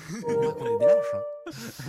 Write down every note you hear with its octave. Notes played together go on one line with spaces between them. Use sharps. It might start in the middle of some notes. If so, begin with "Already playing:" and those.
C3 D#3 G3 A#4
A#4
D5